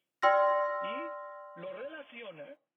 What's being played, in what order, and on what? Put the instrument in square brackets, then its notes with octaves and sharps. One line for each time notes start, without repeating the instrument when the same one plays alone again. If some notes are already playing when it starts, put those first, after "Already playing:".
[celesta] D5 G5 C6 E6 F6 A#6